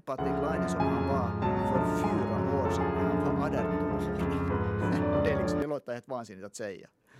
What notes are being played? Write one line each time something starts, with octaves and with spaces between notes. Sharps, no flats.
D2 C#3 F3 F#5
F#2
F3
F2 C#3 F#3 G#5
G#2 F3
C#2 B2 F#3 A5
F#2 D3 F3
G#2 F#3 G#5
F2 C#3 F#3
D2 C#3 F3 A4
G#4
F#2 D3 F3
C#2 C#3 F3
F#2 D3 F3 A4
C#2 C#3 F3
F2 C#3 F3
G#2 F3 B4
F2 D3 F#3 B4
D5
C#2 C#3 F3 D5
C#5
D3 F3 D5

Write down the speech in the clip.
Patrik Laine som han var för fyra år sedan när han var 18-åring. det, är liksom, det låter helt vansinnigt att säga.